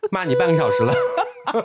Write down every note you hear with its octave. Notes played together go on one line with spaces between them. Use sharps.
B4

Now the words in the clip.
骂你半个小时了。